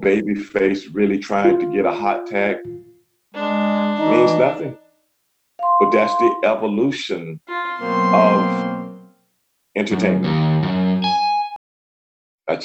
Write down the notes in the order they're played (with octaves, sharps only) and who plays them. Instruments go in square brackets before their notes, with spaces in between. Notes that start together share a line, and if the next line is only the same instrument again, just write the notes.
[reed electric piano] F4
[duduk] G#3 [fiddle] D4
[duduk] E3 [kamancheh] D#4
[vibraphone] F5 C6
[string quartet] F4
[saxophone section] B2 A#3 C4 [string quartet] F#3 C6
[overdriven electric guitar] F#2
D#2
F#2
G#5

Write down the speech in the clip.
baby face really trying to get a hot tag means nothing. But that's the evolution of entertainment. That's